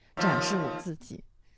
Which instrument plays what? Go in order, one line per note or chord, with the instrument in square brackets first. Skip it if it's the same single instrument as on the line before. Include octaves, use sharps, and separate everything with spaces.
[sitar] D#2 F3